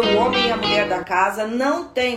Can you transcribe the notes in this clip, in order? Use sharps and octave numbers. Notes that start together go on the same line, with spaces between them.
G#2 G3 B3 D#4 F4
G4
D#3 B3 F4 G#4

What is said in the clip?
o homem e a mulher da casa, não tem.